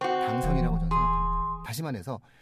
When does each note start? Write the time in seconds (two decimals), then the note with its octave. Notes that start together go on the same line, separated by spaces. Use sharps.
0.01 C4 F#4 C#6
0.43 D#1 E3 F3
0.91 G#4 C6